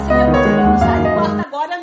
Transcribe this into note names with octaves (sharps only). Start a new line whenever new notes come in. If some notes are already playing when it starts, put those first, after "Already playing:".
Already playing: C#2
B3 D#5
D#3
C#5
G#3
F#5
D#2
F#2 F5
D#3
D#5
G#3